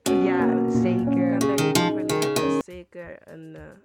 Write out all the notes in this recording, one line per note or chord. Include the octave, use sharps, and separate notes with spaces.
B2 C#4
A#3
A#2
C#4
C#3 G#4
D#3
F3 D#4
D#3 G#4
C#3
D#3
C#4